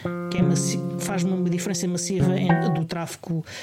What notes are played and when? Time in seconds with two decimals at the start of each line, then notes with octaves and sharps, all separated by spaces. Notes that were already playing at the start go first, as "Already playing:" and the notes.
0.05 F3
0.38 C#3 F#3
2.20 C#3 F#3
2.49 E3 F#4 C#5 G5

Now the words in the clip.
que é faz uma diferença massiva do tráfego